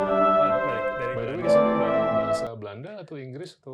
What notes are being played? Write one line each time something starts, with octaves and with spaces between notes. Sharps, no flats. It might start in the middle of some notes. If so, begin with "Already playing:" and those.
Already playing: G3 D4
E5
C5
E3 A3 C4 D5
E5